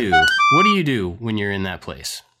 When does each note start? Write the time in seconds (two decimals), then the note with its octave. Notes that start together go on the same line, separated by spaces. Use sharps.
0.13 F#5
0.21 F#6
0.30 G6
0.39 D6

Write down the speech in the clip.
do? What do you do when you're in that place?